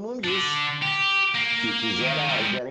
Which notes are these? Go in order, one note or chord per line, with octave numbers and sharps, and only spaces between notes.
D3 D4
G4
A#3
D#3
G3 G#3